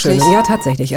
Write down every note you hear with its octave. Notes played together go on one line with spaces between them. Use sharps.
A#5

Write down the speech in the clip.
Schöne. Ja, tatsächlich.